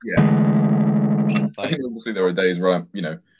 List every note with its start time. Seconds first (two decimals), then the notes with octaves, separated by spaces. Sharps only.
0.17 D3 E3 G#3 A3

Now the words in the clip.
Yeah. I think obviously there are days where I'm, you know,